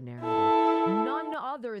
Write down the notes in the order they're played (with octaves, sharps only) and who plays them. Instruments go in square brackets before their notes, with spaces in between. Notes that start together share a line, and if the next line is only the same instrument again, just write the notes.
[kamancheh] E4 A4